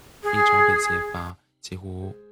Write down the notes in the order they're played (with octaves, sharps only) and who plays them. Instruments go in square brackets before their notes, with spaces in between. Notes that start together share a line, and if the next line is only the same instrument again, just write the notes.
[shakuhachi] G#4